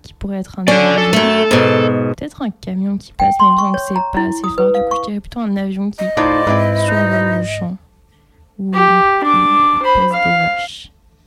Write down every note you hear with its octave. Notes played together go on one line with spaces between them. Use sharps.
C#4 D4 A4 D5
A4
F#2 A3
G#2 B2
G5
C6
C#6
C#5
A#5
E4
D#6
B4
F5
C#6
D#5
A2 D#4 F4 C5 D5
G#2 C4 E4 B4
D#4
G4
D4 D6
C5 B5
F5